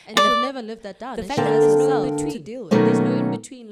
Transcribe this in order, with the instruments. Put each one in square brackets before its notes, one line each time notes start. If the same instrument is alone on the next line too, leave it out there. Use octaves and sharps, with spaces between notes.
[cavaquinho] D5
[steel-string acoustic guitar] D3 A#3 D4 A4 A#4 G5
B2 D#3 F#3 A3 A#3 C#4